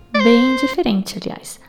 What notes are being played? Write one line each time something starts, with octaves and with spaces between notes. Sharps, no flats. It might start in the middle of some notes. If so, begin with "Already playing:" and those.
D5
C5